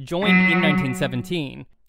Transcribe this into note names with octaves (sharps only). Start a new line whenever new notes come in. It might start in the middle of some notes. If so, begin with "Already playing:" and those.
F#3